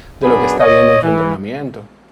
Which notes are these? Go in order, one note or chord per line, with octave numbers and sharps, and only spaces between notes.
F#2 B3 D4 G#4 B5
C#5 D#5
E3